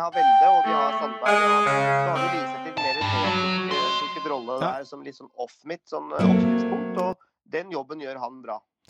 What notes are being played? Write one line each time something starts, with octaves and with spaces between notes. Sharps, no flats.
G5
A3
G#3
C#3
C4
A5
G2
F#3
D#5 C6
F#3 A3 A#3 C4